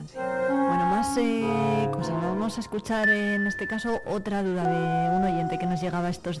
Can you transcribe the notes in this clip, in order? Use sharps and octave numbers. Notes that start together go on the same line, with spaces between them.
F#3 C4 A#4 C5
C#4
G#2 C#3
C3 E3 A3 D#4 F4
A6
F#4 F#5